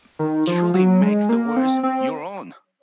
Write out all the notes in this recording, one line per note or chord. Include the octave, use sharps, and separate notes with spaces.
D#3
F3
F#3
G#3
A#3
C4
C4